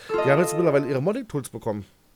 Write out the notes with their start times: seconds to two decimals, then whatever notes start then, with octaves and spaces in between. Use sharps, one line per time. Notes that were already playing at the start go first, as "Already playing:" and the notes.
0.09 A4
0.14 F4
0.18 D#5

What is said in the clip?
die haben jetzt mittlerweile ihre Modding-Tools bekommen.